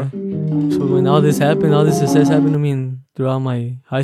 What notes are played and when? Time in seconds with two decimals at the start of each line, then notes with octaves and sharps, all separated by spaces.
0.13 G3
0.32 D#3
0.52 D4
0.71 F#3
0.90 F#3
1.10 G3
1.29 C4
1.49 G3
1.68 G#4
1.87 F3
2.07 C#4
2.26 C#4